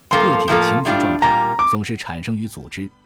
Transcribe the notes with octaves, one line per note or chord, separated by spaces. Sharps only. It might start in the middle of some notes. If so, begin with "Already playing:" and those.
G2 F3 A#3 F4 A4 C6
A2 F3 A#3 F4 A4
A2 G3 D4 F4
A#2 G3 A#3 F4 A#5
D6